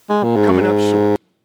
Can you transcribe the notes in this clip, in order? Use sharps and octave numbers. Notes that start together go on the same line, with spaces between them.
G#3
A#2
G#2
F#2
G#2